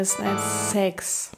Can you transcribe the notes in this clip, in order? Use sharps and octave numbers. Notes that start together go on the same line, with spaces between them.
B4 D5
G#2 E3 A3 D5 F#5